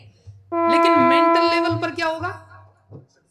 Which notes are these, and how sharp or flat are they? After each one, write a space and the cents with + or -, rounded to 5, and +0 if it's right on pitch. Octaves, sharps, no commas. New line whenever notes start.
E4 +30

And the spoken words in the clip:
लेकिन मेंटल लेवल पर क्या होगा?